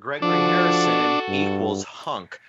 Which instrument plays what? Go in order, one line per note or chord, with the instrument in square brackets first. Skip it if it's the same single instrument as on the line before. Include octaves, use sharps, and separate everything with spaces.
[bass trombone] F3 [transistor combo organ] D4 [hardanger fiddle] F#4 A4
[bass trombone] G2